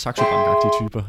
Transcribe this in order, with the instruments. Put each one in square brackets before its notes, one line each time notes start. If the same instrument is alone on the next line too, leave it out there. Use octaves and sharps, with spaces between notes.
[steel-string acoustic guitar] G#4 E5 G5 [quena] C6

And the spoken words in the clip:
Saxo Bank-agtige typer.